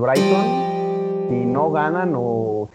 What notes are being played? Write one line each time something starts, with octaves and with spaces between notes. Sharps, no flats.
F3 G3 G4 D#5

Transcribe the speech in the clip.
Brighton, si no ganan o